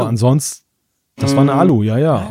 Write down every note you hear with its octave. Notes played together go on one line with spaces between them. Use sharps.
C#3